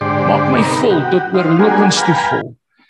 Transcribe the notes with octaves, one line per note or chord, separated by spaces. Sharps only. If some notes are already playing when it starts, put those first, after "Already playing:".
G#2 D3 G4 C5 D5
C3 B3 D#4 A#4
F#4 G4
D#4 C5 F5
G3 G#3 A#3 D4 F#4 G#4
B4 F5 G5 G#5 A#5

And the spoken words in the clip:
Maak my vol tot oorlopends toe vol.